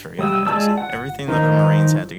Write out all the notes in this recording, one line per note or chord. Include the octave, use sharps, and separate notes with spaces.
G3 D#6 E6
G#3 F4 D5 A5 E6
F#5
D#3 F3 D#4